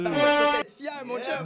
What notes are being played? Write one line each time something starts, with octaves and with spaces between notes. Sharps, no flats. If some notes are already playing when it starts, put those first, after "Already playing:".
D4